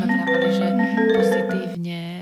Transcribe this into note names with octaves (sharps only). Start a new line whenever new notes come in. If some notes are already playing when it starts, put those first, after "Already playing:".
Already playing: G3
C4
C4 B4
C5
G3 B4
G3
C4
C4 A4
A#4
G3
B4
B3 C5
F#3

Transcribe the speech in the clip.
sme mhm. pravili, že mm-hmm. pozitívne